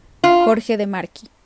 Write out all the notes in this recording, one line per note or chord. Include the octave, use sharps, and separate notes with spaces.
F4